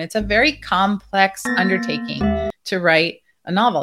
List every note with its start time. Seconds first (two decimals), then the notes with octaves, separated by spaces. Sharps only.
0.21 G#1
1.45 A#3 B3 A6 A#6
2.21 D#2 G#3 G4 E5